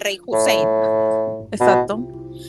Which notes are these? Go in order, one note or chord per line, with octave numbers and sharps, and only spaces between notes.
A2
B2